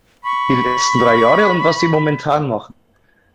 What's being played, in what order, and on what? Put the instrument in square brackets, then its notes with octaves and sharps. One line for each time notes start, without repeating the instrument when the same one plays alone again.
[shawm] B5 [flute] C#6